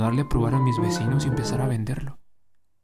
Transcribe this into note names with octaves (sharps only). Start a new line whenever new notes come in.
C6
D3
B5
F3
F#6
D2
A4
G#3